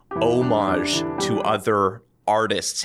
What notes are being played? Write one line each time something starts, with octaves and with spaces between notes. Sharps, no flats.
G4
E2 E3 E4
G3 D4
E2 D4
D3 E3 E4
E2 G3 G4